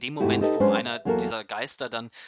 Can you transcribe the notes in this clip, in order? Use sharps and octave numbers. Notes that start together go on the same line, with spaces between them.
E2 G#2 A3 E4 F#4 G4
D#4 G4 A4 B4 D#5
F#3 G#3 C#4 D4 B4 C5
E5
E2 F#3 A#3 F#4 A4 A#4